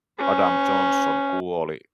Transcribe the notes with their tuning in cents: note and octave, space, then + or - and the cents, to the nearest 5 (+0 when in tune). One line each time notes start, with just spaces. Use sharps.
C#4 +0 B4 +45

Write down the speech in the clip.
Adam Johnson kuoli,